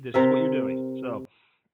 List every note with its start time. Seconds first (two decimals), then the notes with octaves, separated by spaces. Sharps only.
0.14 C3 A#4 E5